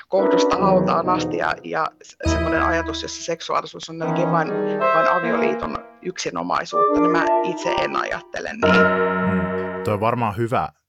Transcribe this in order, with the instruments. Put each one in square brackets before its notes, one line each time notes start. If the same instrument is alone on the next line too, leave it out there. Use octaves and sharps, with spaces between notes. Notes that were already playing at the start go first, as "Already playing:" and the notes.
[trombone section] C#4 D4 E4 F#4 A#4 B4
E2 C3 D#3 F#3
E2 B2 D3 F3 D#4
[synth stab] D#2 D#5 D#7 [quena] E4
[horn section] D#3 E3 B3 C#4
D#3 G3 D#4 G#4 A4 D5
C5 E5
E3 A#3
[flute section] G#4 D5 D6
D4 A#4
F4 D#5
A#4 E5 A5
D#4
F4 G4 A#5 B5
[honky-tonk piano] F#2 F#3 A#4 D#5 E6 F6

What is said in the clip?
kohdusta hautaan asti ja, ja semmoinen ajatus, jossa seksuaalisuus on jotenkin vain, vain avioliiton yksinomaisuutta, niin mä itse en ajattele niin. Mm. Tuo on varmaan hyvä